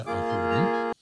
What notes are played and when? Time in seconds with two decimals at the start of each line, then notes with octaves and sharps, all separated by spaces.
0.06 A#3 F4 G#4 D6
0.28 C6
0.51 A#5
0.73 G#5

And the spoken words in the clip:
erhoben.